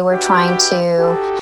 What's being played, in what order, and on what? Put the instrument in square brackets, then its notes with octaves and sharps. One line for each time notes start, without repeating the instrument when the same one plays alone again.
[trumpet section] D4 G4 B4 E5 G5 [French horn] F#4
[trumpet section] D#4 F#4 A4 [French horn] G4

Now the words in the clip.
were trying to